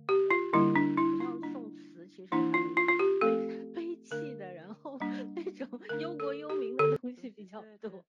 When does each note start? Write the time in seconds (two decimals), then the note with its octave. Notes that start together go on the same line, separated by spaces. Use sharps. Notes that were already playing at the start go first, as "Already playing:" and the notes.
Already playing: D3 A3
0.09 G4
0.31 F4
0.53 D3 G3 A#3 D4 E4
0.76 D4
0.98 E4
1.20 F4
1.42 G3 A#3 D4
2.32 E3 A#3 D4 E4
2.54 F4
2.77 F4
2.88 F4
2.99 G4
3.21 F3 A3 C4 A4
4.11 D3 A3 D4 A#4
5.00 G3 A#3 D4
5.89 D3 A3 D4 A#4
6.20 A4
6.50 G4
6.79 D3 A4